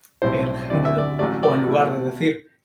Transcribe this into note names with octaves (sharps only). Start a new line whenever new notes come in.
B1 A2 G3 C4 E4 C5
D2 D3 A3 C4 E4 D5
E5
D5
A1 A2 F#3 A3 D5
D5
B2 A3 E4